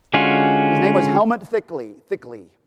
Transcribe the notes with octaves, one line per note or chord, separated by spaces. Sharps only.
D3 G#3 C#4 F4 F#4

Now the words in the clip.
His name was Helmut Thielicke, Thielicke,